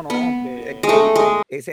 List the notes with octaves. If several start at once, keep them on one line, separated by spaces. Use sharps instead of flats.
B3
G#3
A3
G#3